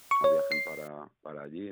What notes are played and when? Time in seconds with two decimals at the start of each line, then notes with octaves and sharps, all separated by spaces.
0.11 C#6
0.24 C#5
0.52 C7